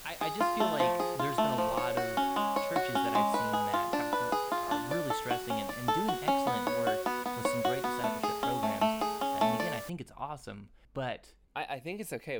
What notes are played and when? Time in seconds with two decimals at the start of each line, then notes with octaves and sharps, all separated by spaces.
0.21 G#4
0.40 F4
0.60 A3
0.80 F3
1.00 G#4
1.19 F4
1.38 A3
1.58 F3
1.77 C#5
1.97 F#4
2.17 C#4
2.36 G#3
2.56 C#5
2.76 F#4
2.95 C#4
3.15 G#3
3.34 B4
3.53 G#4
3.74 F4
3.93 D4
4.13 B4
4.32 G#4
4.52 F4
4.71 D4
4.91 D5
5.10 A4
5.31 F#4
5.50 C#4
5.69 D5
5.88 A4
6.08 F#4
6.28 C#4
6.47 B3
6.67 C#5
6.87 F#4
7.06 B3
7.26 B3
7.45 C#5
7.65 F#4
7.84 B3
8.04 A3
8.23 G#4
8.43 C#4
8.63 A3
8.81 A3
9.01 G#4
9.21 C#4
9.41 A3
9.60 D5